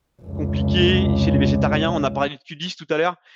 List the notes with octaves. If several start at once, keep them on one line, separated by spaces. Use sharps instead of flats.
F1 C#2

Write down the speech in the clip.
compliqué chez les végétariens. On a parlé de Q10 tout à l'heure.